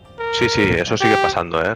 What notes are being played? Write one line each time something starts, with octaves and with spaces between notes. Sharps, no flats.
A#4
G4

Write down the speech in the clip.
Sí, sí, eso sigue pasando, ¿eh?